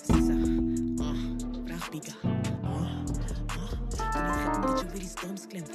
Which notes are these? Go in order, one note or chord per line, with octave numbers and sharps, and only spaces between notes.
B3 E4
G1 B2 F#3 A3
E1
A4
D3
C6
D#4
C4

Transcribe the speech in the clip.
Sisa, ah, vraag Pika. Ah, ah. Doe niet gek omdat je weer iets doms klemt.